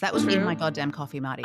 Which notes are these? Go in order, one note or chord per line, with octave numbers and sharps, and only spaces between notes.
A2 D4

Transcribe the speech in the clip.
That was in my goddamn coffee, Marty.